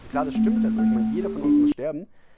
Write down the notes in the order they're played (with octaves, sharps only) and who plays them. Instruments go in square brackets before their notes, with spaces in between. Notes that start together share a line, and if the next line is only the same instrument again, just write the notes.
[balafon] C4
A3
A3
A3
A3
G4
D4